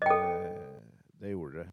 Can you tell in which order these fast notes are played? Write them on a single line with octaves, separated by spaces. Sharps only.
D#5 G5 A4